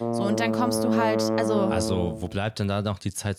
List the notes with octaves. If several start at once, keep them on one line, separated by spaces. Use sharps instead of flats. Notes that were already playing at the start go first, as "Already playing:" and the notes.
Already playing: A#2
A2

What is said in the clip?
So, und dann kommst du halt, also, Also, wo bleibt denn da noch die Zeit